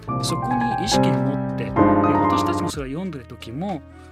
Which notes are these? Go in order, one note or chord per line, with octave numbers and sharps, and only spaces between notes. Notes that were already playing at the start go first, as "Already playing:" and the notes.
C2 A#2 F3 D6
C6
G5
G#5
G#5
G5
C3 G3 C4 G#5
G2 F3 G#3 D#4 C6
D#6
A#5
C6
D6